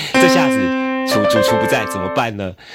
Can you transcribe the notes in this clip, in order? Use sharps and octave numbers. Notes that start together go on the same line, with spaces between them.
C4
D5
D5
C5
A4